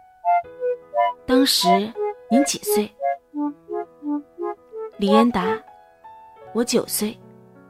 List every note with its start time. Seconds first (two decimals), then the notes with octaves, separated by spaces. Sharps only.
0.24 F5 A5
0.59 B4
0.93 D5 F5 B5
1.28 B4
1.63 D5 F5 B5
1.97 G#4
2.31 C#5 F5
2.65 G#4
3.00 C#5 F5
3.34 D4
3.68 F4 G#4
4.03 D4
4.38 F4 G#4
4.72 A4
5.07 C#5 G#5 C#6
5.41 A4